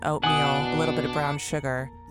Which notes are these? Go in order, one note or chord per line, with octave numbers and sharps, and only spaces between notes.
B2 D4 F#5 G#5 D#6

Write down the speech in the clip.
oatmeal, a little bit of brown sugar.